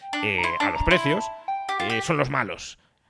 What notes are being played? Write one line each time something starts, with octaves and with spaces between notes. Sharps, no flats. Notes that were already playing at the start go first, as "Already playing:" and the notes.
Already playing: G5
D4
A#5
E4 C6
D4 A5
A#5
E4 C6
A5
G5
G4
F4
G4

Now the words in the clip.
eh, a los precios, eh, son los malos